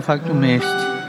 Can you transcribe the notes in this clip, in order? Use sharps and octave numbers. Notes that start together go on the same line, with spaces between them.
E3
G4 F#5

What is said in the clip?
factum est.